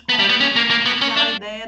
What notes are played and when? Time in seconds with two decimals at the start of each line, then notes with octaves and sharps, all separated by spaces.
0.09 B3
0.19 G3
0.29 B3
0.40 C#4
0.56 A#3
0.70 A#3
0.86 B3
1.01 C#4
1.17 D4